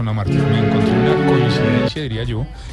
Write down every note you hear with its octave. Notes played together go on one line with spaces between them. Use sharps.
C#3 F3 A3 F4 G#4
D3 F#3 C#4 F#4 A4
B2 G#3 B3 A4 C#5